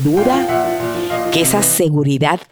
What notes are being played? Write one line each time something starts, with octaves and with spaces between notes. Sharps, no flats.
A#2 F5 G5
F3 F5 G5
A#2 E5 F#5
F3
A#2
F3
A#2 D#5 F5
F3
C3
E3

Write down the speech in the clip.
duda que esa seguridad